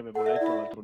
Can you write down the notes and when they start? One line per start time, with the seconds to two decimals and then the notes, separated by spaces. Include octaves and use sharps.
0.15 A4 F#5
0.26 E5
0.36 E4 D5
0.46 E5